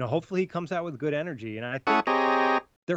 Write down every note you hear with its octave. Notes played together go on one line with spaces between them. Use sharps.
C#4 E4 A4 F#5 C#6 D#6
C4 G4 G#4 C#5 D#5 A#5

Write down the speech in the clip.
know, hopefully he comes out with good energy. And I think there